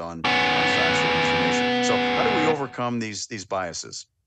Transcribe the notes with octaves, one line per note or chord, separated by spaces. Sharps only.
B3 C#4